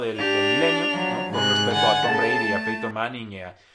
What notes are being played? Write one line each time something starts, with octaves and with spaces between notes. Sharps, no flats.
D4 G4 F7
F3 F#3
G#2 C3 G#5 F#6
D3 F#5 G#5
C#3 A4 A5
A3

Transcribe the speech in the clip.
del, milenio, ¿no? Con respecto a Tom Brady, a Peyton Manning, a